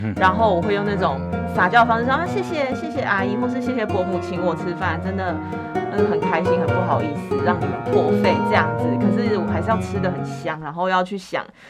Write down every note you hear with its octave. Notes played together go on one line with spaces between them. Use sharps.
F2 D#4
A#3
D#3
F2
F2
A#3
D#3
F2
B2
B2
A#3
A#3
B2
B2
A#3
A#3
F#2 F4
F#3
D#3
A#3
F#2
F#3
D#3
A#3
A#2 F#4
A#3 G#4
F#3 A#4
A#2 B4
A#2 A#4
A#3
A#4
F#3
G#4
A#2
A#2 F#4
B3
G#4
G#3
A#4
A#2
A#2
B3
G#3
A#2
F#2
F#3
C#3
A#3